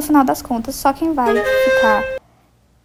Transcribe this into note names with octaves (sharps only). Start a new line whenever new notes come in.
G#4
D#5
C5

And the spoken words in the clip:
final das contas, só quem vai ficar.